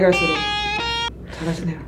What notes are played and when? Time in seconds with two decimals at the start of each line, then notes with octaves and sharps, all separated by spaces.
0.13 G4
0.35 G#4
0.80 A#4